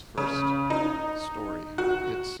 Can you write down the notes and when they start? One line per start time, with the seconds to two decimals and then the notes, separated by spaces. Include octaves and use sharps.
0.18 C#3
0.70 D#4
1.78 F#4